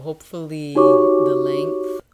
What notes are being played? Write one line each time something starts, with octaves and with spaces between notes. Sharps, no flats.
D#4 F#4 G4 C#5 C#6 D6